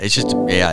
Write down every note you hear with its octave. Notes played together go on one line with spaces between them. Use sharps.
A1 G2 E3 B3 D4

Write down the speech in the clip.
it's just yeah,